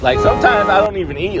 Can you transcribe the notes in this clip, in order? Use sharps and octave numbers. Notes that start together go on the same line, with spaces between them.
G#2 D#3 F#3 G#4
G#4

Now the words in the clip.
Like sometimes I don't even eat.